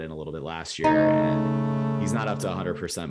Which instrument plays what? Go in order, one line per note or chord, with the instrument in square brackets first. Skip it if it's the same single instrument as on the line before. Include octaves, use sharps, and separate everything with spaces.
[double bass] C#3 A3 [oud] D#4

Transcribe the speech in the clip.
in a little bit last year, and he's not up to 100 percent